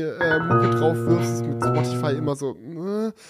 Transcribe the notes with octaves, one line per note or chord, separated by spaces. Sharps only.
G#6
F#6
E6
A#2 D#6
A#2
B2 E6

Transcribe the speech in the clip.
äh, Mucke drauf wirfst, ist mit Spotify immer so äh,